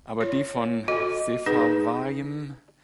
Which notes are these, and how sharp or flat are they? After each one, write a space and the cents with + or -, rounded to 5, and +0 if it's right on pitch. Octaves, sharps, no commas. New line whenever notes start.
F4 -35 C#5 +0
F#4 -25 A4 +0 D#5 +0
D#4 -5 G#4 +0 B4 +5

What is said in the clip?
Aber die von Sepharvaim